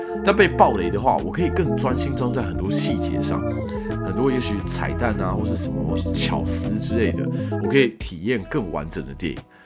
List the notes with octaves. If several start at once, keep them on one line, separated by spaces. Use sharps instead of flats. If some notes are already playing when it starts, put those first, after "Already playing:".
Already playing: F4 A4
G#3
B2
G#3
B2
G#3
E2 F4 A4
B2 G#3 E4 G#4
E2 D4 F4
B2 G#3
E2
D3 G#3 D4
E4
E2 D4 F4
D3 G#3
A2 D5
C5
G#3 B4
A4
A2 E4 G#4
G#3
F2
C3 F3
F2 E4 G#4
C3 F3
F2 B3 D4
D4
C3 E3 G#3 C4
F2 B3 D4
B3 D4
C3 E3 G#3
B3
F2 B3 D4
C3 E3
F2 C4 E4
B3 D4
C3 E3 C4
B3
G#2 C4
E4 G#4
G#3 F4 A4
G#4 B4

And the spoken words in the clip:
但被暴雷的话，我可以更专心专注在很多细节上，很多也许彩蛋啊，或是什么巧思之类的，我可以体验更完整的电影。